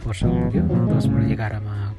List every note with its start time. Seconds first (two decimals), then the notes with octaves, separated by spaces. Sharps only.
0.21 G#1 B2 F3
0.54 E2 G2 G3
0.69 A#2 C#3 F3 F#3
0.87 C3 D#3 G#3
1.04 C2 A2 C#3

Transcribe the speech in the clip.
वर्ष पुग्यो दसबाट एघारमा